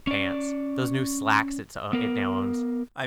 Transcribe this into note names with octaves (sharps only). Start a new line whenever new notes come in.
C#4 D5
B3 A#4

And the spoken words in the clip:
pants, those new slacks it's uh, it now owns. I